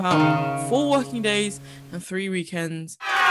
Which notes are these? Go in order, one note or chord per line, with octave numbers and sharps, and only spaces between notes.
D#3
C#3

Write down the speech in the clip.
about four working days and three weekends.